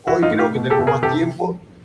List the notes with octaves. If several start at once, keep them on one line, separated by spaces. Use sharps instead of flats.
E3 E4 F#4
D#4 F4
A2
F4 G4
B2
G4 A4
B2
G#4 A#4
C3 G4 A4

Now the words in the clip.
Hoy creo que tenemos más tiempo